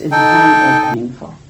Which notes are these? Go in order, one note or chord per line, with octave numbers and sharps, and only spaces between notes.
D#4 A4 G5